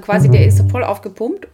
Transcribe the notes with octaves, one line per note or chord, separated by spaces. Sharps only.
F#3
C#3
B2
G2